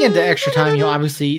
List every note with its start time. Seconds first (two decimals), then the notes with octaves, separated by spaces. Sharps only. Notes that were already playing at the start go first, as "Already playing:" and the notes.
Already playing: G#4
0.42 C#5
0.53 B4
0.65 A4
0.77 G#4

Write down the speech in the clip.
into extra time, you know, obviously